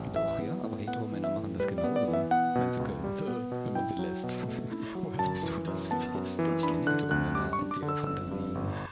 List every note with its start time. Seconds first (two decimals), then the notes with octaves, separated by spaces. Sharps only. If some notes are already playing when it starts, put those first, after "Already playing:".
Already playing: A1
0.16 E3 E5
0.40 B3
0.63 A2
0.88 B3 F#5
1.12 E3
1.24 E5
1.36 A2
1.60 G3 B4
1.78 D5
1.84 B3
1.96 D5
2.08 E3
2.14 E5
2.31 B3 F#5
2.55 B2
2.80 C#2
3.04 G3
3.28 B3
3.52 B2
3.75 E4 G5
3.99 F#3
4.23 B2
4.47 A3
4.71 E4
4.95 F#3
5.19 F#2 A5
5.43 E3
5.67 F#2
5.91 B3 A5
6.15 F#2
6.39 E3
6.63 D4 B5
6.87 D3 F#6
7.11 D2 F#6
7.35 G3 D6
7.53 C#6
7.59 D4
7.71 D6
7.82 D3
7.89 E6
8.06 G1 E6
8.31 G2
8.55 G1